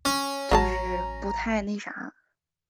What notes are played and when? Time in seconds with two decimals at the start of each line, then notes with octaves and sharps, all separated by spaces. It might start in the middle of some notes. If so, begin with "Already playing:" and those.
0.05 C#4
0.51 A1 F#3 F4 A5 A#5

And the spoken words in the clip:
就是不太那啥，